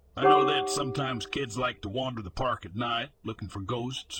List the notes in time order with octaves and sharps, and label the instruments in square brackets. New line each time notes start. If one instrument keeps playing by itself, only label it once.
[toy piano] D#4 G4 C#5 F#5 D6